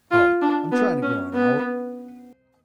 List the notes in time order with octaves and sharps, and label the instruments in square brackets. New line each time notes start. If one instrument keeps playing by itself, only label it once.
[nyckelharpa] F4
D4
B3
C#4
B3